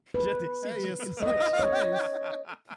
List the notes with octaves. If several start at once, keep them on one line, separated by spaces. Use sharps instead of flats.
B4
D#5
C#5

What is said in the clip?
já decidi. É isso. é isso.